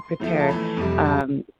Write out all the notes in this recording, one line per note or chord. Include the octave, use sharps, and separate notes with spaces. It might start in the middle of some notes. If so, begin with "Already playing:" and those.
Already playing: C6
A2 F3 A3
A5
A2 E3 A3 B5
F2 C3 G3
G3 A5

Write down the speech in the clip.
prepare um,